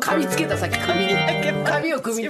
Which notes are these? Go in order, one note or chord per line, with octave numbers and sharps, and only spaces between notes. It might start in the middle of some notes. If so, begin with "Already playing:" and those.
F#3 G4 A4
D3 A4 B4
G2 D5 E5
A#3 F5 G5
F#3
D#3
G3
D3